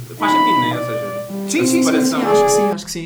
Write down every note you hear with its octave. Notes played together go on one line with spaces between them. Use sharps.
D#4 B5
D5
G3
C4
G#4 D5